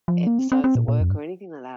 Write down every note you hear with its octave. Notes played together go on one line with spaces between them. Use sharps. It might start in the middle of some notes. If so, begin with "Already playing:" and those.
F3
A#3
C4
C4
C4
A#2
A#2
F2
G2